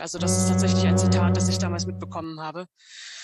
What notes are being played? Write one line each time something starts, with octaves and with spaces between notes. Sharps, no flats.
G2 F#3